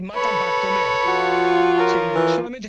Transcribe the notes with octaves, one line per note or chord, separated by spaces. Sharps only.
A4 B4 C#5 B5
F3 F4 F#4
A#4 C#5
E3